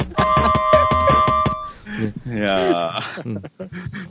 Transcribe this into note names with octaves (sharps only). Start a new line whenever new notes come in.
D#5 C6 D6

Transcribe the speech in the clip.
いやー